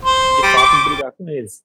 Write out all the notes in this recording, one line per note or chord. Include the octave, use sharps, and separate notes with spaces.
C5
G3
D6